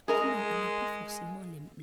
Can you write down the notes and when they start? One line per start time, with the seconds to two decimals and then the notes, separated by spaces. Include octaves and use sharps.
0.08 G#3 G#4 A#4 D#5